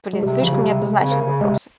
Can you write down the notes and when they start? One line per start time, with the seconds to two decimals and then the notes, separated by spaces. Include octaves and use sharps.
0.13 G#3
0.23 C3 G3
0.42 C#3 F3
0.53 G3
0.63 C3
0.82 C3 G#3
1.01 C#3 C4
1.12 A#3
1.22 C#3
1.41 C3 G#3